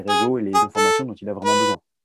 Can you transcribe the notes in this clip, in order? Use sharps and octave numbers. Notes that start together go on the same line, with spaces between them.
G#4
G#4
A4
B4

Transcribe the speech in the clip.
réseaux et les informations dont il a vraiment besoin.